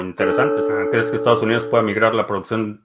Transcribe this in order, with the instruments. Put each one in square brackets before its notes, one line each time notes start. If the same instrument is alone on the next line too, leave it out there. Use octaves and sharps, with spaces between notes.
[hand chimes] D4 A4 C#5 E6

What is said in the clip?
interesantes. Ah, ¿Crees que Estados Unidos pueda migrar la producción